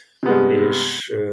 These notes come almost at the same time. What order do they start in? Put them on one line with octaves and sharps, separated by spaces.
C3 B3 G#3 G2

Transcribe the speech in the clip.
és